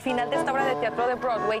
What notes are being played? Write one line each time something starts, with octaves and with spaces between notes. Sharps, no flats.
D3 D4
E2 E4
D3 G4
E2
G4
E2
D3 F#4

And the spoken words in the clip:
final de esta obra de teatro de Broadway